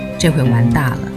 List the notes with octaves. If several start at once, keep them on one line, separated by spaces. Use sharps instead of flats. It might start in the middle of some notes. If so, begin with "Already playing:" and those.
Already playing: D#5
A#2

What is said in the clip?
这回完大了，